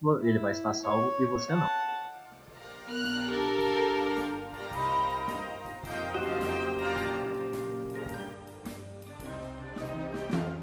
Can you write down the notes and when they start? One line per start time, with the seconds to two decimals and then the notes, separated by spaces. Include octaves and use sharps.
0.19 E4
0.84 C#5
1.50 F#5 A5
2.87 B3 A#4 F6 F#6
3.27 D4 G4 A4 A#4
3.96 D4
4.74 B5
6.14 F#1 F#4 G4 C5 D#5